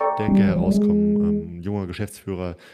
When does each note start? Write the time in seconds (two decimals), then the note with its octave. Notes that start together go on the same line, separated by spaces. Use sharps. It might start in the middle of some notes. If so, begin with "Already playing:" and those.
Already playing: A4 D5 G5 A#5 C#6
0.28 G3
0.48 F3
0.56 F#3
0.63 G3
0.72 G#3